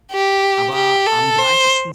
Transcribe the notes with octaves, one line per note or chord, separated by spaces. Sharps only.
G4
G4
A4
C5